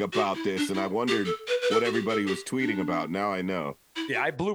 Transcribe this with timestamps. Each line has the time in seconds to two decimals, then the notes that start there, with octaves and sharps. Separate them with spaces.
0.13 F#4
0.34 E4
0.57 D4
0.74 E4
1.08 G4
1.26 A4
1.48 B4
1.62 B4
1.71 A4
1.85 F#4
1.93 G4
2.10 A4
2.27 G4
2.60 D4
3.96 E4
4.14 F#4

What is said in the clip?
about this, and I wondered what everybody was tweeting about. Now I know. Yeah, I blew